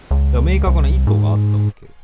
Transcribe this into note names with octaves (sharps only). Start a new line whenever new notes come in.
C#2
C2
G#2